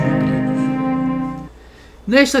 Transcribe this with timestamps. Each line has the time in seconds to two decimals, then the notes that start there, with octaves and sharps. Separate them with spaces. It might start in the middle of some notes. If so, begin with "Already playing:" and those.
Already playing: C3 D#3 G#3 C4 D#4
0.43 D3 F3 C4